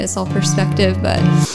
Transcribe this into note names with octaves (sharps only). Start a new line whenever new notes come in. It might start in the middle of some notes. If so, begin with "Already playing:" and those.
Already playing: F#2
D3 F3
F#2
D3 F3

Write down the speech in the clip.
It's all perspective. But